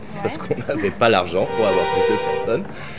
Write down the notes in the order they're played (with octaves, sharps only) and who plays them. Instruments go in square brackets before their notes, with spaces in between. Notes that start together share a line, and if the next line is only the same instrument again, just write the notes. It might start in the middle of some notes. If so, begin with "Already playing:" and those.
[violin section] G4 A#4 B4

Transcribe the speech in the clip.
parce qu'on n'avait pas l'argent pour avoir plus de personnes.